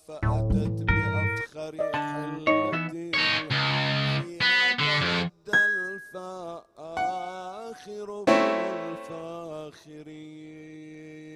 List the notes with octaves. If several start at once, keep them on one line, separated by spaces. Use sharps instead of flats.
D1 A2
G3 F4
E3
G2 E3 A#4
D5 D#5
D3 A5
G#2 D#4 C#5 D#5
E3 B3 E5
D#4 C#5
C#2
B3
D3
F2
G#6
F#5
A3 C4 C#4 E4